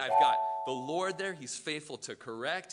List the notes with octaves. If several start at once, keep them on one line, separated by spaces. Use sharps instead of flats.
C#5 E5 F#5 G5 A5